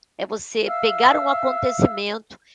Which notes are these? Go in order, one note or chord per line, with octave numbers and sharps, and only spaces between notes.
E5 F5 E6 F6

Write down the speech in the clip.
é você pegar um acontecimento,